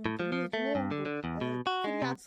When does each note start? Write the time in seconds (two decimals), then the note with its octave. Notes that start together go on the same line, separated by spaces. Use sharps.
0.06 A2
0.20 F3
0.32 F3
0.53 A3
0.75 G2
0.91 D3
1.05 D3
1.24 E2
1.41 B2
1.67 F#4
1.84 G#3
2.02 C3